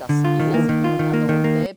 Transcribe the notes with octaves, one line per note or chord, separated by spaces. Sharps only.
D3
F4
D#3
A#3
D#3
F4
D#3
A#3
D#3
A#3